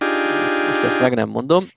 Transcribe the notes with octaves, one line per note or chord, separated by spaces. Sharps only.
D4 D#4 F4 G4 G#4